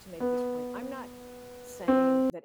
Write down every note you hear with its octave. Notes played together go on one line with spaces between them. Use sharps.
B3
C4